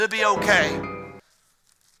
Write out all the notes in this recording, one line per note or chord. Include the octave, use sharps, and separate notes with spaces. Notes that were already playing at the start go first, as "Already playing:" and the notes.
C5 E5 A5
B1 G2 E3 G3 G#3 B5
G2 C#3 E3 F#3 G3
D#6 C7 D7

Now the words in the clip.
It'll be okay.